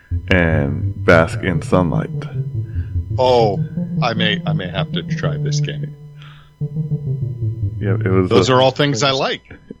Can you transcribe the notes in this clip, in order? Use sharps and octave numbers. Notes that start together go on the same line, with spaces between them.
F2
F2
G2
G2
A2
A#2
D3
D#3
D#3
D3
C3
A2
F2
F2
A2
A#2
C3
D#3
F3
D#3
F3
D#3
D#3
F3
D#3
D3
D3
D#3
D3
C3
A#2
A2
G2
A2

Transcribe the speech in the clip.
and bask in sunlight. Oh, I may, I may have to try this game. Yeah, it was. Those a- are all things I like.